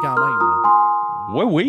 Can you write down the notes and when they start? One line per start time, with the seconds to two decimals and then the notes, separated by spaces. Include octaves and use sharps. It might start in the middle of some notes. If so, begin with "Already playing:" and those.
Already playing: F4 A#5 D#6
0.16 A#4 C6 F6
0.40 F4 A#5 D#6
0.64 G#5 C6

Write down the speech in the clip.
quand même, là. Oui, oui,